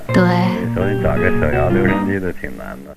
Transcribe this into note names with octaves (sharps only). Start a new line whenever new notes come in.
A#2 C5
F#3
A#3
A#2
A#2 G4
F#3
A#3 G#4
A#2
B2 F#4
G3 F4
A#3 D#4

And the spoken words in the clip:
对。那时候你找个手摇留声机都挺难的。